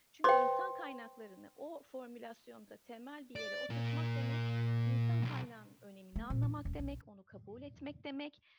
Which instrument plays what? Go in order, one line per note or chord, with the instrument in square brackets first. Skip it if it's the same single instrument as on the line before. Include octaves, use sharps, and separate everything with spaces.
[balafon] B4 C5 [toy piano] G5 C6
[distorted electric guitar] D5
A#2 A#3
B1
[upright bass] A3
A#2
E2
D#1
B1